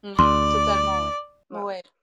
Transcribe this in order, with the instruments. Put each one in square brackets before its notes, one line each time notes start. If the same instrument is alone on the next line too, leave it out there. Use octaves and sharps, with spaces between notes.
[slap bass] D2 [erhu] D5 [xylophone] C6